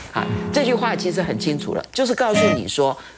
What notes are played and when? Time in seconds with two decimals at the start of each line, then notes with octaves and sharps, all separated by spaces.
0.17 F3 G#3
2.34 F2 G#2 D4 D#5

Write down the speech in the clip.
好，这句话其实很清楚了，就是告诉你说，